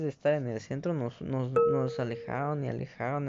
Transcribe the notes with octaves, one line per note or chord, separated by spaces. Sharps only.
A#4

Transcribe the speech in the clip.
de estar en el centro, nos, nos, nos alejaron y alejaron